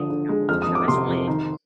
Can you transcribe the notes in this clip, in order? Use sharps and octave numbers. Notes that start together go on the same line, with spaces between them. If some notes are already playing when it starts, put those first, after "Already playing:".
Already playing: D3 F3 D#6
D3
G#3
F2 F6
D#6
F2
D6
C3 C6
F2
D#3